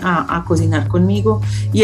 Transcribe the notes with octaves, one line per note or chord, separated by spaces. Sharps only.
G2
G#2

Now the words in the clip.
a, cocinar conmigo y